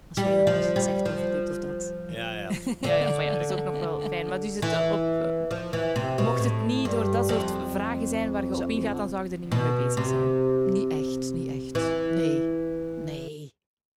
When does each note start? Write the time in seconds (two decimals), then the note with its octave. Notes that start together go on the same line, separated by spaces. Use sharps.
0.17 G3
0.47 F3
0.76 G3
1.06 F3
2.84 D3
4.62 E3
5.51 F3
5.73 E3
5.96 C3
6.18 B2
6.40 A2
6.85 G2
7.29 F2
9.52 B2
9.97 C3
11.75 E3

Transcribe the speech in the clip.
Als jij dan nog eens iets zegt over dit of dat. Ja, ja. ja, ja, maar ja, dat is ook nog wel fijn. Maar dus het, eh, op, eh, mocht het niet door dat soort vragen zijn waar je Zo, op ingaat, ja. dan zou je er niet meer mee bezig zijn. Niet echt, niet echt. Nee, nee.